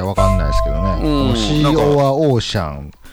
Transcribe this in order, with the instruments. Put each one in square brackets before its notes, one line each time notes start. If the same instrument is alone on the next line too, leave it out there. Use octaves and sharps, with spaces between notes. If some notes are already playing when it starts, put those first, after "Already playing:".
[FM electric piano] G1 E5 C6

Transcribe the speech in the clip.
わかんないですけどね。うん CO かはオーシャンっ